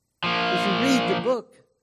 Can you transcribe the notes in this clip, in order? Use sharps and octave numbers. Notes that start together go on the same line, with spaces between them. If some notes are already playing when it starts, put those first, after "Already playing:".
F3 A#3